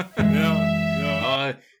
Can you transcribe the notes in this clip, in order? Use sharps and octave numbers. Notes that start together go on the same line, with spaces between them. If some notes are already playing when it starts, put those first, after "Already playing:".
F#2 E3 G#3 E5